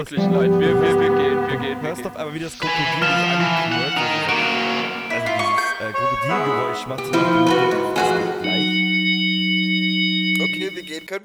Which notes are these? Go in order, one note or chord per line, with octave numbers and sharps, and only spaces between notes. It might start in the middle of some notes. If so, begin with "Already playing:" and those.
D2 G#2 F3 G3 B3 G4
B4 G#5
F3 F6 E7
E3
F#5
D#4 A#4
A#3 F#4 D7
E4
F4
C#6
G6
C#5
G#2 B3 E4 G#4 E5 B5
G4
F3 E4
F#4 A4 B4
G#2
F2 F#4 G#4
F#3 D#4